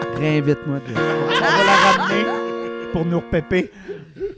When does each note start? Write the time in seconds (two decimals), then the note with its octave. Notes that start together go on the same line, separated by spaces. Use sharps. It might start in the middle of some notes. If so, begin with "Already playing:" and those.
Already playing: A#3 F4 C#5
0.95 D#3 A#3 F4 C#5
2.10 A#3 F4 C#5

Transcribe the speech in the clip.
Réinvite-moi. On, va- on va la ramener pour nous repéper.